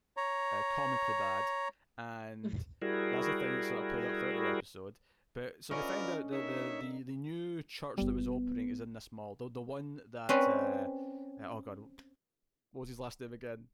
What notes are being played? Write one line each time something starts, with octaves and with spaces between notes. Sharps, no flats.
C#5 A#5
G3 E4 F#4 G#4 A#4
D3 C#4 F4 A#4 B4 D5 D#5
D#4 A#4 C#5 E5
G1 G3 B3
C4 C#4 B4 C#5 D5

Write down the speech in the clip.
uh, comically bad, and that's a thing that sort of played up throughout the episode. But so we find out the the the, the new church that was opening is in this mall. The the one that uh, uh, oh god, what was his last name again?